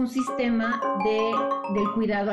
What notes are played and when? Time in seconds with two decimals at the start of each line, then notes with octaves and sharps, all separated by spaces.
0.19 D#6
0.27 C#4 G#4 C#5 C#6
0.64 D#6
0.72 C#6
0.82 C#4 G#4 C#5 C6
1.00 G#5
1.19 C6
1.33 D#6
1.37 C#4 G#4 C#5 C#6
1.51 C#6
1.64 A#5
1.78 C6
1.86 D#6